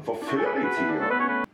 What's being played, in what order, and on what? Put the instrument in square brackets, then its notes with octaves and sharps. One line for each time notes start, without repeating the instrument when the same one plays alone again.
[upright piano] D4
[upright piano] E4 [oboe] F#4
[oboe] A4
[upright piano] G#4
[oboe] B4
[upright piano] G#4
[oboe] A4
[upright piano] F#4 [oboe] B4
[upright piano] E4
D4
[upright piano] A3 [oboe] A4
[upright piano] B3 [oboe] B4
[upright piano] C#4 [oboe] C#5
[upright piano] A3 [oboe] B4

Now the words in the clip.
For før i tida